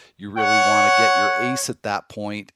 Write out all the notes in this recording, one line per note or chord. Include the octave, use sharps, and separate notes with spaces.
C#5 F#5